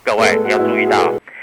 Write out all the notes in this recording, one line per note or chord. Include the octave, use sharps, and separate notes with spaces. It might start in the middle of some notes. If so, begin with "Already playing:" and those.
A2 G#3 B3 A4
A4
F#4
A2 G#3 B3 E4
F#4
G#4
B2 G#3 B3 A4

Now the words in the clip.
各位你要注意到，